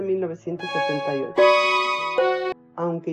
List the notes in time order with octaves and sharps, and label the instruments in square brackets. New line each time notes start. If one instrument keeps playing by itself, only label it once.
[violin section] C#5 G#5
[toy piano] F#4 D5 [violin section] B5 C#6 D#6
[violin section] F#4 [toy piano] C5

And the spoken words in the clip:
en 1978. Aunque